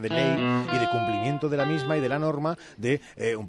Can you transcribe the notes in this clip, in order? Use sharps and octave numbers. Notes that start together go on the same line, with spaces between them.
E3
B2
F4
G4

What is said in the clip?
de ley y de cumplimiento de la misma y de la norma, de eh, un